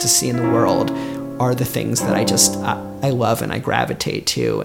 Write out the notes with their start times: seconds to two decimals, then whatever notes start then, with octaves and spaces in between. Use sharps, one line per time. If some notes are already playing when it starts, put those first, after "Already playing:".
Already playing: F4
0.34 E4
0.43 C3 E3 A#3 C#4
1.98 G2 G3 C4 E4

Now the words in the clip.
to see in the world are the things that i just i, I love and i gravitate to.